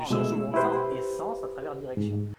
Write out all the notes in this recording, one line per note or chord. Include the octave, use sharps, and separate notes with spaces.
B2 G#3 A3 E4 E6
E4 G4 B4 C5
G#2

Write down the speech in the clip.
Aussi du sens où on va. Sens et sens à travers direction.